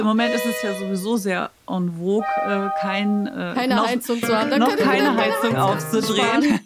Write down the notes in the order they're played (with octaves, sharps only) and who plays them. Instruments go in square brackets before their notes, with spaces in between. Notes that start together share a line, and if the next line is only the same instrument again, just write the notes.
[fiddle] B4 D#5
[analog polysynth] D#5 G5
[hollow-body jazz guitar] A#3
D4
G3
C#5
C3
D#3
A3
A#3